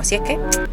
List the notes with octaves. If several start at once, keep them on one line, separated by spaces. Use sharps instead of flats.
D3 D4
D3
F#3 D#4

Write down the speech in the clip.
Así es que